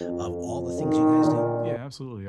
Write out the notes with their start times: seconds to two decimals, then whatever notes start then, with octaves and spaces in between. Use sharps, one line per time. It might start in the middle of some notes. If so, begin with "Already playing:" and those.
Already playing: F2
0.34 F2
0.79 D#3
1.24 A#2